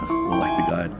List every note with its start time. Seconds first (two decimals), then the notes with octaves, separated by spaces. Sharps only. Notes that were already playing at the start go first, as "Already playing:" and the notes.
Already playing: C6
0.10 E4 C#6
0.25 F4
0.32 E4 G5
0.42 D#4 G#5
0.50 E4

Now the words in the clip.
well, like the guy